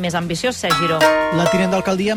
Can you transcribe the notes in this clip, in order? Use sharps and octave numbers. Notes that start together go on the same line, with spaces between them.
C#4 E6
D#4 F4 A#4 C#6
E5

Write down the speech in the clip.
més ambiciós, Sergi Giró. La tinent d'alcaldia